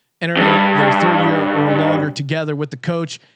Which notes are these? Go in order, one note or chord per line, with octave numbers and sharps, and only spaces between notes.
E2 G2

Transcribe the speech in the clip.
entering their third year or longer together with the coach.